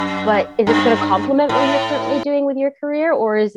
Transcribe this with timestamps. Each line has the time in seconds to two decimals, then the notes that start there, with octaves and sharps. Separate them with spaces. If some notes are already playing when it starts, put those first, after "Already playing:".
Already playing: F#2
0.67 G2
1.49 A2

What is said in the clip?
but is this going to complement what you're currently doing with your career or is